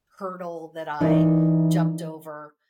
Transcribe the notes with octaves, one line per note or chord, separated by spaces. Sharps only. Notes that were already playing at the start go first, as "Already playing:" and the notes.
E3 D#4 A#4 D5